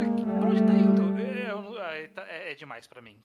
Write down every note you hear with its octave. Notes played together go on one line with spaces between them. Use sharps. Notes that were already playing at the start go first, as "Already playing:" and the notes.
Already playing: G#3 A#3
G3 A3